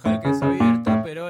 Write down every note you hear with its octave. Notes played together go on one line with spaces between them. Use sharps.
A2
C#3
C#3
A#2
A2